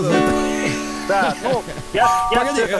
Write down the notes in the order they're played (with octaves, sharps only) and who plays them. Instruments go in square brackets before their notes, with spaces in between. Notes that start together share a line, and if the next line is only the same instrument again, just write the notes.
[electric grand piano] A3 D4 F#4
[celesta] F#5 A#5 D6